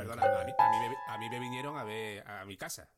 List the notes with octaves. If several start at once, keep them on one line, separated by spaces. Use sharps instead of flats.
C5 C#5 G5
G#5 A5 B5